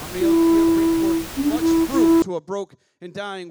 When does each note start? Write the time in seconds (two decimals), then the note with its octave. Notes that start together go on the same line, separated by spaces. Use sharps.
0.20 F4
0.24 E4
1.36 C#4
1.44 D4
1.52 D#4
1.60 E4
1.93 E4